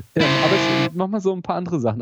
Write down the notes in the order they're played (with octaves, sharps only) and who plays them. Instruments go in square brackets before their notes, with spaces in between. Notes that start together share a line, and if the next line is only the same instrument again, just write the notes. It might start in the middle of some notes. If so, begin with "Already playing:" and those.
[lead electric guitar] E4 C5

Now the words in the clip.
Ähm, aber es noch mal so ein paar andere Sachen.